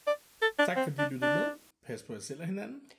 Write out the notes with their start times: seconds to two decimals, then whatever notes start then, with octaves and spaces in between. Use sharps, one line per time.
0.07 D5
0.42 A4
0.59 D4
0.76 C4
0.98 D4
1.22 D4